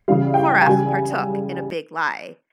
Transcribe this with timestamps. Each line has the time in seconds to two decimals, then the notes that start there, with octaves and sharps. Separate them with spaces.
0.08 C#3 E3 G3 F5
0.34 G5
0.37 F5
0.61 G5
0.66 C#3 G3 G#5